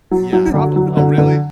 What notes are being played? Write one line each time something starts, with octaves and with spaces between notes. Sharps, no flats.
F#3
F#3
D3
F#3
D3
D3